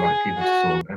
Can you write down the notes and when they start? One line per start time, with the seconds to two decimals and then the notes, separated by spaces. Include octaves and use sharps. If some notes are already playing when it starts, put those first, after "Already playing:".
Already playing: G#4
0.37 F#4